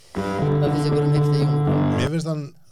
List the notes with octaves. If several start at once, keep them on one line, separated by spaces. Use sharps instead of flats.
G2
D3
D3
D3
D3
D3
G2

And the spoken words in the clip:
hvað finnst ykkur um hipster unicorn? Mér finnst hann